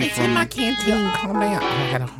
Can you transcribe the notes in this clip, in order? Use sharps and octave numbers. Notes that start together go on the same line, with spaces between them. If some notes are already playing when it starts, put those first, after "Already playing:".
G#3
G#4
A4
E4 G#4 B4
C#4 E4 F#4 D5 G5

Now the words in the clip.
me It's from. in my canteen. Calm down. Oh, I gotta.